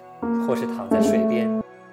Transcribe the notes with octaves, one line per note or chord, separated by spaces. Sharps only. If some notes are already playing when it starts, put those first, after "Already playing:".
A#3
A3
G#3
A3